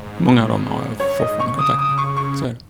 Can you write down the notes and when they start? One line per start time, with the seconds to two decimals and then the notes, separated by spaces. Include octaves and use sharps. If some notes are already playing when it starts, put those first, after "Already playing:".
Already playing: G#2
1.00 F#2 C#5
1.19 D#5
1.26 G#2
1.39 C#6
1.52 C#3
1.59 D#6
1.79 D#6
1.98 C#6
2.17 C#6